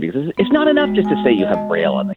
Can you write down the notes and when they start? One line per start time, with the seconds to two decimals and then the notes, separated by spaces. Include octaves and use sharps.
0.38 B3
0.57 F#4
0.80 G#3
1.05 G#5
1.39 D#5
1.54 A5
1.80 G3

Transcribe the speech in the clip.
Because it's not enough just to say you have braille on the